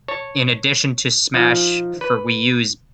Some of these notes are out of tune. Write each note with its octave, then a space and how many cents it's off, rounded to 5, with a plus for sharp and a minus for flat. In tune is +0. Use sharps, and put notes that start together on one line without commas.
C#5 -10 A5 +15
F3 +0 D#4 +0
B4 +0 D5 -35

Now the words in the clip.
in addition to Smash for Wii U's